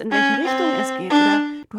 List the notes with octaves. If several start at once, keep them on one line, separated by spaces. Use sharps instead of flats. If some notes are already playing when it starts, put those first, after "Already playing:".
C#4
C4
D4